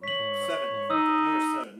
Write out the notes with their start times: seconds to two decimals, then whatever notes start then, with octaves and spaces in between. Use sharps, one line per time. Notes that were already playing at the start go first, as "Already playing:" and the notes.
0.03 C#5 B6 F#7
0.90 D#4 D#6 E6